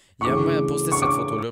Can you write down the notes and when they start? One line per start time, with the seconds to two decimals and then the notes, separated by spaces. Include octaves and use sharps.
0.21 C#6
0.24 D2 C#3 E3 D6
0.92 C#6
1.02 D6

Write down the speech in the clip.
Il a moi posté cette photo-là.